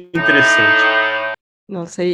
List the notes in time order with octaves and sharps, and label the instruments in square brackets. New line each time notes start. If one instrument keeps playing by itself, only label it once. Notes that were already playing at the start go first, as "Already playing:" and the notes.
[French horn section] A2 [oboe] D#4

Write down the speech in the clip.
interessante. Nossa,